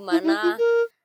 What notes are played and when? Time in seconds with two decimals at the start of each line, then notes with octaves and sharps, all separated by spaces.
0.10 E4
0.23 D#4
0.26 E4
0.42 F4
0.58 A#4